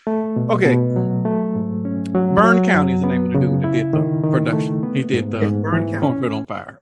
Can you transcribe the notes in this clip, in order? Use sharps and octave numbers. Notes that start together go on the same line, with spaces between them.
A3
B2
B2
F#3
A3
G#2
C#4
F#3
F#3
F#2
B3
C#3
E4
D#3
D#3
A3
B3
G#2
G#2
E3
C#4